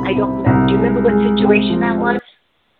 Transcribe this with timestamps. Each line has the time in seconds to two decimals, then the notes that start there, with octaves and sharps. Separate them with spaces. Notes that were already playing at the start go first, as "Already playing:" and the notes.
Already playing: C2 B5
0.15 C3
0.46 C2
0.77 G#3
1.08 G#3
1.39 C3
1.70 F3
2.01 G#3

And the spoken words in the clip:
I don't remember. Do you remember what situation that was?